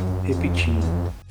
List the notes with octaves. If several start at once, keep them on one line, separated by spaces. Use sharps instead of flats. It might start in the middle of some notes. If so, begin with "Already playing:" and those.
Already playing: F#2
F2
E2
F2